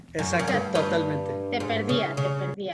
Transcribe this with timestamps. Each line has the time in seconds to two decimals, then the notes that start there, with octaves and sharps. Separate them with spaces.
0.19 F#2
0.40 F#2
0.48 G2
0.75 G2
1.60 G#2
1.89 C#3
2.17 C#3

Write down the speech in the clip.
Exacto, totalmente. Te perdía, te perdía.